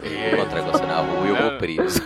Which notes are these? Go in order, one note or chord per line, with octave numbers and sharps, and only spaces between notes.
D#3 F#3 C#4 F#4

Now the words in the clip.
Eu vou encontrar com você na rua e eu vou preso.